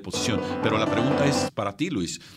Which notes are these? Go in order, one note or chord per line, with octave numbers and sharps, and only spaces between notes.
G1 F#2 D3 B3
B3
B3
C4
G1 F#2 D3 D4
E4
D4
C4
G1 F#2 D3 B3
C4